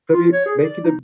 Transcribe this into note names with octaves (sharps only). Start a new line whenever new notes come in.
F4
C#5
G#4
D5
D#4